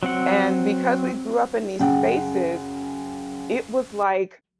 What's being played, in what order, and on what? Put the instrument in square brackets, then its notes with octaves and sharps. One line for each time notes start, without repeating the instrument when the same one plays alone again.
[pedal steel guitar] F#3 C4 F#5
[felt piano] F#2 C#3 F#5 G5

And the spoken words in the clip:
And because we grew up in these spaces, it was like